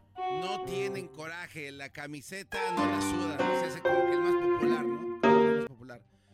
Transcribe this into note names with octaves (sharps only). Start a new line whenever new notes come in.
F#4
C3
A4 A#4 G#5
G2 F4 D5
F#5 D6
F#3 C4 F#4
F4 F#4 C5 G5
A#3 B3 A#6
A#3 G4 C#5 D#6